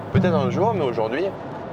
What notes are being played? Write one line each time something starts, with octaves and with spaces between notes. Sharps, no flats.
A2 C#3 F#3 G3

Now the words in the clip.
Peut-être un jour, mais aujourd'hui,